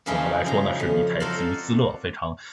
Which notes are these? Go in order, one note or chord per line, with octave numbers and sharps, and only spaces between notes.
F#2 C#3 E3 F3 C#4 D#4
C#3 A#5
F2
F#4 A4 A#4 C5 D5 F5